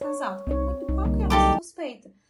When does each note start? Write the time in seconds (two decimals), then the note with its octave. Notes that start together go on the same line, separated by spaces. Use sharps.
0.01 C#5
0.47 C2 C4 C#5
0.89 C2 D#4
1.04 D3 G3 A#3
1.30 F#3 D#4 G4 A4 D6